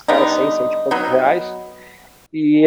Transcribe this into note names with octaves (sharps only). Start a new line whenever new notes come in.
D3 G3 B3 D#4
F#3 B3 D#4